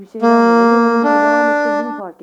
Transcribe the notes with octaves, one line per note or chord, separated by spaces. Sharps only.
A#3
D4